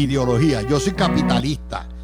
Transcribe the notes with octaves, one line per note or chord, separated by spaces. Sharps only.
G4
D#3 F#3 B3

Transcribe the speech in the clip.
ideología. Yo soy capitalista,